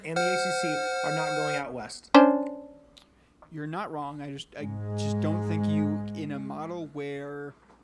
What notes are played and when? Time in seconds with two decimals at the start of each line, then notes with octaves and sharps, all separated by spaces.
0.16 C5 F#5 F6
2.14 C#4 D4 C5
4.57 G#2 G#3